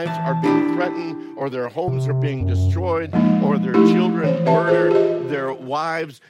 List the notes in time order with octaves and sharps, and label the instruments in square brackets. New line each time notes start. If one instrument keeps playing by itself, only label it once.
[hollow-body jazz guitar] E3 A5
D4 E4 G4
[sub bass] C3
F#2
[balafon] F3 G#3 A#3 D#4
F3 A3 D#4 E4 G4
E3 C5
G4 B4 E5 A5
F4 G#4 C5
G4 D#5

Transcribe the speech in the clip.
are being threatened, or their homes are being destroyed, or their children murdered, their wives